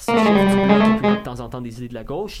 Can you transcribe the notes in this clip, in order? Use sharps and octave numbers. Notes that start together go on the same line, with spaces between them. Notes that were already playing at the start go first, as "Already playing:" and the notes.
A#3
A3
G#3
G3
G#3
A3
G#3